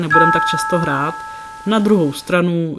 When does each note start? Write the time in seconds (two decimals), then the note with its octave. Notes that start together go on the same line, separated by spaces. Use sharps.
0.10 A5 E6 G#6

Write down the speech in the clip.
nebudeme tak často hrát. Na druhou stranu